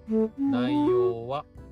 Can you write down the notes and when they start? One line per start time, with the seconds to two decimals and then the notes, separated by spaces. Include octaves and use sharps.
0.08 A3
0.38 C#4
0.53 B3
0.67 D4
0.87 F#4